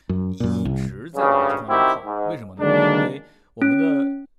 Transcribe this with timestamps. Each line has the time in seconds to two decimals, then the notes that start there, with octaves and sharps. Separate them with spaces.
0.09 F#2
0.40 F#2 A#2
0.65 C2
1.16 D2 G2 C#3
1.69 D#3 C4 E4 F#4 G4
2.05 G#2
2.60 D3 D#3 F#3 G#3 A#3 D4
3.62 C#4